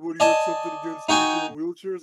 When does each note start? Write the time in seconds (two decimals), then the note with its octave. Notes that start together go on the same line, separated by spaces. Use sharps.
0.20 D5 D#5 G#5 A5
1.09 D#4 F#4 G5 G#5